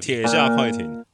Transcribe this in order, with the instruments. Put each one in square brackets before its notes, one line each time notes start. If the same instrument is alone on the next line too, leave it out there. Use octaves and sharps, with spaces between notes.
[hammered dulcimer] A#2